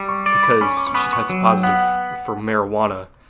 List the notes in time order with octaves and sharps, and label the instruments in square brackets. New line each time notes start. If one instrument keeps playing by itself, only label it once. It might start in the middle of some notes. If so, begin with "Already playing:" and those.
Already playing: [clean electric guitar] G3
[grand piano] C#6
[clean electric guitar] D5
[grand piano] B5
[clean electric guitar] C#4 [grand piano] B5
[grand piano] D6
C#6
[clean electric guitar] B3 [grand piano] B5
[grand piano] C#6
[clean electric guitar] F#3
[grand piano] G5
[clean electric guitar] B3 [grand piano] F#5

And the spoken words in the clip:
because she tested positive for marijuana.